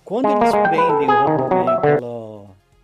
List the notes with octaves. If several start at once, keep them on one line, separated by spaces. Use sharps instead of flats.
G#3
A#3
G#3
G5
B4
A4
G#4
D#3
C3
F#3
E5
D3